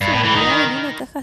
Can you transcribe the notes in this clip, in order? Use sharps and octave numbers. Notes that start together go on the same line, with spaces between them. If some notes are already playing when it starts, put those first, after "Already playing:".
G2
A2
E3
D#3